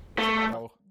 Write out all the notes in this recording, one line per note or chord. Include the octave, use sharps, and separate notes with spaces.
A3